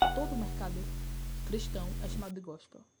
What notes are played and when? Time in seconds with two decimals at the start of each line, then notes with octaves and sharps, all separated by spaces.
0.02 F1 F#5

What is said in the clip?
todo o mercado cristão é chamado de gospel.